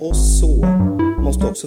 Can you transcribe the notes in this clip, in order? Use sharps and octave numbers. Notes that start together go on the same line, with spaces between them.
G#1
F#3
G2
E4
B1
G3